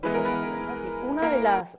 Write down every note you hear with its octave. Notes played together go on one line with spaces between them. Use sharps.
E3 G#3 B3 B4
A#4
B3 B4
A#3 A#4